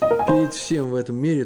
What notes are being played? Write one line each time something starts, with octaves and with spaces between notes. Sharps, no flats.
D#5
A#4
G#5
C5